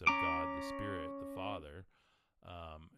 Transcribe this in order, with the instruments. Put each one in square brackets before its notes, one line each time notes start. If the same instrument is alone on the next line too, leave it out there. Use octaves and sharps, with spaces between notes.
[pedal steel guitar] C#4 A#5 D6